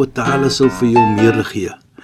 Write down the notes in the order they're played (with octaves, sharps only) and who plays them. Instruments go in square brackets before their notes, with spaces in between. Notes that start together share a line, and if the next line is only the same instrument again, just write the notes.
[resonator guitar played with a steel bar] F3 C#4 G#4
F#2
[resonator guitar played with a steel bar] A#3 [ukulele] A5
[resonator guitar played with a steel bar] B3 D4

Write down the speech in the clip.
wa ta'ala sal vir jou meer gee.